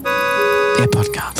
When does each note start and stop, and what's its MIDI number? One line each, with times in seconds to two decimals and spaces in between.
0.05 0.83 71
0.05 0.83 73
0.05 0.83 87
0.37 1.12 68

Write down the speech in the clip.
Der Podcast.